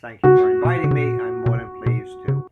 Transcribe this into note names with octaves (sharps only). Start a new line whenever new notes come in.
C#3 F#4
B2
D3
C#3
B2
A#2
B2
B2
C#3